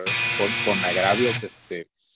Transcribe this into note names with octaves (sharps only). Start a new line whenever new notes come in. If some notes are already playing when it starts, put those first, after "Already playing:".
A#2 B3